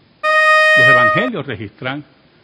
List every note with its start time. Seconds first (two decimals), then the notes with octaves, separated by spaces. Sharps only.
0.24 D#5